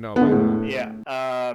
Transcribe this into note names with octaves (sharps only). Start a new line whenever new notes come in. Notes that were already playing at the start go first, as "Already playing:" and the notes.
B3
D3
G#3
A2